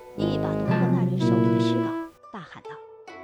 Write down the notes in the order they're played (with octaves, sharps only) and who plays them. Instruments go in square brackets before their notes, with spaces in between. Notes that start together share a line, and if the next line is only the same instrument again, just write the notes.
[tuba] G#1 [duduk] G#3
[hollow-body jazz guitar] C3 F#3 A5 [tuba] F3
[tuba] A#2 [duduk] E4